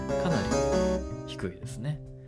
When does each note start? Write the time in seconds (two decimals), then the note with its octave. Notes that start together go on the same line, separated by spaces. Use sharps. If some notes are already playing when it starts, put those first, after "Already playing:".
Already playing: E4
0.09 C#3
0.30 E3 A3
0.51 C#3 D#4 D#5
0.72 F#3 A3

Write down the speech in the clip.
かなり低いですね。